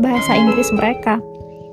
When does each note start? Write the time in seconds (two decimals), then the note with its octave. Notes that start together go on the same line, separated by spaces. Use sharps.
0.13 D#3 C#4 C6
0.30 C#4 F5 G#5
0.47 A4 B4 E6
0.76 G5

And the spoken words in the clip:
bahasa Inggris mereka.